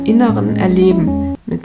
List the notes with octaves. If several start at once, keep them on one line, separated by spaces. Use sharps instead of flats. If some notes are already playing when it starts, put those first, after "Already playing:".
Already playing: C#4
G#3
A2
G#3
A1
F#4
G#3 E4
D#4
E2 C#4